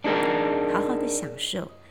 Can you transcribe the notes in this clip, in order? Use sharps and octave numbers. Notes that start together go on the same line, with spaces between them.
D4 D#4 G#4 A#4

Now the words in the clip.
好好的享受。